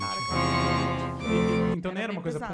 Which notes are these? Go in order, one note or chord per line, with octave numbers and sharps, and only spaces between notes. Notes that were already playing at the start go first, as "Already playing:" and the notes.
Already playing: C#6
E2 C3 F3 G#3
D2 C3 F3 A3 D6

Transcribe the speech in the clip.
cara ca- já. Gente, que... E- e- então Era nem era bem uma coisa pesado.